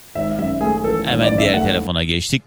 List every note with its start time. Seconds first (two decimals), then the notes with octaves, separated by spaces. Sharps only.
0.15 G#1 E5
0.39 F#2 E5
0.61 A3 G#4
0.84 E3 A4
1.07 G#1
1.23 D5
1.31 F#2
1.38 E5
1.53 A3 F#5